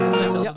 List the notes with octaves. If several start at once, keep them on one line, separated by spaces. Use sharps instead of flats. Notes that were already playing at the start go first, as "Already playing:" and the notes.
Already playing: A#2 F#3 A#3
A#4